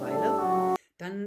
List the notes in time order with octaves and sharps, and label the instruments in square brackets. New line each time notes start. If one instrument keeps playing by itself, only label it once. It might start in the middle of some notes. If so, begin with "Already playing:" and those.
Already playing: [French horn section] A2 G3 D4
[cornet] A4
[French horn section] F#2 C#3 F#3 [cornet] F#4